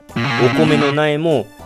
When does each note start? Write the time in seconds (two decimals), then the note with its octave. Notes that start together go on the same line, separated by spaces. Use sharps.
0.17 A#2
0.24 C#3
0.30 A#2
0.38 C#3
0.44 A#2
0.53 C#3
0.59 A#2
0.67 C#3
0.74 A#2
0.81 C#3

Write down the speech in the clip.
お米の苗も